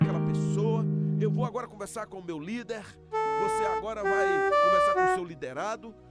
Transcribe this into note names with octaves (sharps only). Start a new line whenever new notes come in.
D#3 G#3 G4 A#4
A4
G4
D5
F#4